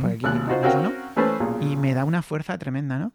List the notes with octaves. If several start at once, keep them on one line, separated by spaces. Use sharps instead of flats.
G#1 D#2 F#6
D#4 F4 F#4 C5
C4 C#4 F#4 A#4 F5 G5
E3 A3 C#4 B4 C5 A5
B1 A#2 G#4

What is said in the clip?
porque aquí no, no sonó. Y me da una fuerza tremenda, ¿no?